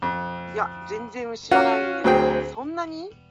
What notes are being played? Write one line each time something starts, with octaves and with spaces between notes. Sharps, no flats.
F2
C#4 F4 F#4 F5 F#5
D2 F#3 C4 G#4 G5